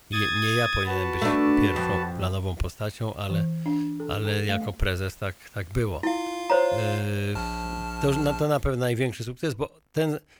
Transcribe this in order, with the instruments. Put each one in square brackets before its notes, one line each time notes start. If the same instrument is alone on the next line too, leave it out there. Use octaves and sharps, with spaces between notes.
[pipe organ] D#6 G#6 A6
F#4 B4 A5
[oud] A3 D4
F2
[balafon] E3
D4
A4
A4
A3
[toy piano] E4 [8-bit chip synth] F4 F5
[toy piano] C5 C#5 A#5
[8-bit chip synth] A#1 A5 F6